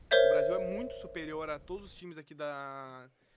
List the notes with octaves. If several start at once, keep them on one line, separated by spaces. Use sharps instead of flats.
A#4 C5 C#5 E5 G6